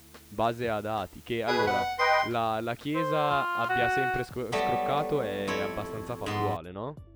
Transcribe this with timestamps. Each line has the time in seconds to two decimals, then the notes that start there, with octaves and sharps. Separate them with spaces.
1.48 B2 G#4 B4
1.67 F#5
1.99 B4 D#5 G5 C6
2.95 C5
3.30 F4
3.69 F#4
4.52 F#3 G3 A3 B3
5.48 F2 E4 C#5
6.26 G#2 B3 C6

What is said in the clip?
Base a dati. Che allora, la, la Chiesa abbia sempre sc- scroccato è abbastanza fattuale, no?